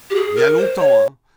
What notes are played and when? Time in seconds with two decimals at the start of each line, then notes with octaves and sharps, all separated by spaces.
0.10 G4
0.15 G#4
0.36 A#4
0.57 C5
0.79 C#5